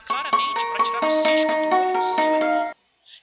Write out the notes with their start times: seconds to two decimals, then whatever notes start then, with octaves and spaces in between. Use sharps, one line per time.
0.10 C#6
0.33 C#6
0.56 A#4
0.79 C#6
1.02 D#4
1.25 D#4
1.49 D#4
1.71 F#4
1.94 A#4
2.18 D#4
2.41 F5